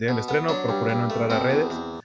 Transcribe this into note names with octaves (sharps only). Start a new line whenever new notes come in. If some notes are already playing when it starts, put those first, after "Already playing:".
B2
B3
F#3 D4
G2
G2
A3
B2 C4
E2
E2